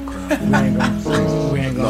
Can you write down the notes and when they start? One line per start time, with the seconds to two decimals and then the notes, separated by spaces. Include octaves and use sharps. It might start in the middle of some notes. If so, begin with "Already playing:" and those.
Already playing: C#4
0.39 G#2 E3 G#3
1.05 D#3 A3 C#4 E4